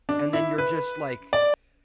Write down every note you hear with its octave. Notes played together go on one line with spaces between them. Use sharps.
D4
E4
B4
D5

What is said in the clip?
and then you're just like,